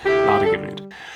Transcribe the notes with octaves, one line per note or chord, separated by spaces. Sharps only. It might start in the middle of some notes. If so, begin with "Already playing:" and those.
D2 E4 G4
D3 G3 A4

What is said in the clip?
Ladegerät.